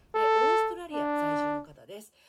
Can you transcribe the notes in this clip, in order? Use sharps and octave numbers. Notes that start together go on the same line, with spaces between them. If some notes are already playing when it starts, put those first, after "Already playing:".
A4
D4